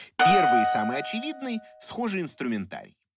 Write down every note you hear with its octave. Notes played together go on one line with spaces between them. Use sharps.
D#5 F#5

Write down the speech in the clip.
Первый и самый очевидный– схожий инструментарий.